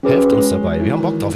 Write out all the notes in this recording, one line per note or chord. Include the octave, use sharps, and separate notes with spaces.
F#3 C#4 G#4 B4
G#3
F#3
E3
D#3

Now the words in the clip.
Helft uns dabei. Wir haben Bock drauf.